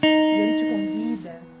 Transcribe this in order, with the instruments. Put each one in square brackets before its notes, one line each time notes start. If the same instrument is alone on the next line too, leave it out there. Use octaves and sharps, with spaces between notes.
[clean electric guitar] D#4